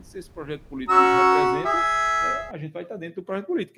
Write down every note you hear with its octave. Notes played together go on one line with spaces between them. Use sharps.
C#4 F#4 A#5 E6
G#4 E5